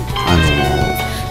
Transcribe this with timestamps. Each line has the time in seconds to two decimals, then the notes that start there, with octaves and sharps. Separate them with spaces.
0.17 C6
0.27 D#5
0.37 C5
0.48 C5
0.58 F#5